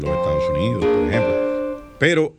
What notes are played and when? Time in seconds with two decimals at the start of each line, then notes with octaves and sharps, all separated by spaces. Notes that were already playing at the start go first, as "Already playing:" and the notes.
0.06 F2 C5
0.81 A#3 D4 G#4 B4
1.12 D4 C5 D5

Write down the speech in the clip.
los Estados Unidos, por ejemplo. Pero